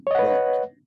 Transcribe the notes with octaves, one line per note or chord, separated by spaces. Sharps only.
B4 C#5 D#5 F#5